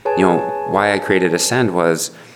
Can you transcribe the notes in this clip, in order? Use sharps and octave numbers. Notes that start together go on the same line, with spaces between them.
G#4 B4 C#5 G#5 A5